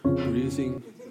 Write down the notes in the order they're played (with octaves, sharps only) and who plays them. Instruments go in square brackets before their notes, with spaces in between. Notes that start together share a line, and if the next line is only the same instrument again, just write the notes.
[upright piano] F2 C#3 F3 C#4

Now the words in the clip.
breezing,